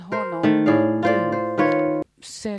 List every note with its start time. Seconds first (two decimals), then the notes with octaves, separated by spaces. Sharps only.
0.12 A#4 C5
0.43 D#3 A3
0.66 A2 G#4 D5 F5
1.03 F4 C5 D5
1.32 C5
1.58 D#3 F4 B4 C#5